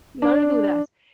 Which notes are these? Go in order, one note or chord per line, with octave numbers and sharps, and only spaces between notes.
D4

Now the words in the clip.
No lo dudas.